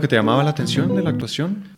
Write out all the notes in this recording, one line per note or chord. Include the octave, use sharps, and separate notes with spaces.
D4 G4 A4 A#4
G5
A#2 D#3 F3 F#3 A#3
A#2 D3 D#3 G3 G#3 C4
D#4 F#4 B4
A2 D#3 B3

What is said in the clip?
que te llamaba la atención de la actuación?